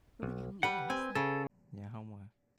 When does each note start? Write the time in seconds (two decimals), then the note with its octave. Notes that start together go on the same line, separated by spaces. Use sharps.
0.23 B1
0.63 G3 B4 F#5
0.90 C4 G#5
1.15 C#3 A4